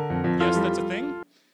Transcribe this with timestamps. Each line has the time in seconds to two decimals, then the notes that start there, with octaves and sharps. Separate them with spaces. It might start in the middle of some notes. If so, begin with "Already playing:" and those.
Already playing: D3 A#4
0.10 F2
0.24 F2
0.40 E3 F4 A4
0.56 G3